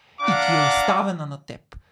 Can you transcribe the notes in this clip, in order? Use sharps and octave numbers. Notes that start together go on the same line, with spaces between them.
D4 F5 F#5 A#5 D6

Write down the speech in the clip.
и ти е оставена на теб